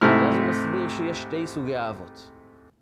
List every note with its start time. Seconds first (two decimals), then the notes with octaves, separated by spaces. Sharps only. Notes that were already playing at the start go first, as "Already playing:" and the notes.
0.01 G#2 C3 A3 C4 E4 F6